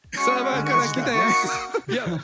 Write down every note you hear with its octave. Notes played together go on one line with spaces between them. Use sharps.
G#3 C#4 F#4 C#6
G#3 F#4 C#6
A#3 D#4 F#4 C#6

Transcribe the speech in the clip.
サーバーから来たやつ。いや、